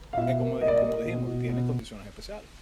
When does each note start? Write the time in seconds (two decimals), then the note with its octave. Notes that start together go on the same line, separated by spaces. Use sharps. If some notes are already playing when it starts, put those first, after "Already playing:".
0.13 F5
0.17 B2 E5
0.39 A#3
0.61 A#3 D#5
0.68 D5
0.76 D#5
0.83 A#3
1.05 B2
1.27 B2
1.49 B2